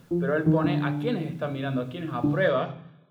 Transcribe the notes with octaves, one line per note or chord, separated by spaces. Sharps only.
F3
D#3
D3
D3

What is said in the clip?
pero Él pone a quienes están mirando, a quienes aprueba,